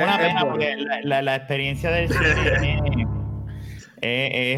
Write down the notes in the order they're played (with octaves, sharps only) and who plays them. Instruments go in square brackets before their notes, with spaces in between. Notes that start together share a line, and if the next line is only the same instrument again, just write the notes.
[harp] A3 C#4 C7 [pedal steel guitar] A5
[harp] A3
[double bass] G#1 C#2